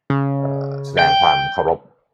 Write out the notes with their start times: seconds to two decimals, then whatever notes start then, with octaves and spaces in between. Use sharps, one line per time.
0.10 C#3
0.99 G5